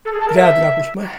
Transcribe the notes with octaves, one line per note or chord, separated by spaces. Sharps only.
A4
G#4
A5
A#4
E5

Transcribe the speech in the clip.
Για να την ακούσουμε.